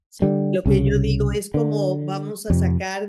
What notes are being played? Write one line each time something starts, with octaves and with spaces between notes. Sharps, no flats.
D3 G3
C2 C#3
D3
F2 C3